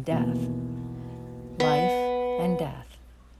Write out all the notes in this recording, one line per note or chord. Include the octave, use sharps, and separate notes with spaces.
D#2 B2 E3
B3 B6